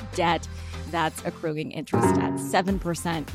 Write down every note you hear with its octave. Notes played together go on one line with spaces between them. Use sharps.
A#2
F#2
C#3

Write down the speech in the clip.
debt, that's accruing interest at 7%.